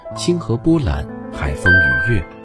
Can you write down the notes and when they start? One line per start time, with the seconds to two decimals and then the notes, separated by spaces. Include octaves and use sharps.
1.66 G6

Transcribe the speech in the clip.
星河波澜、海风雨月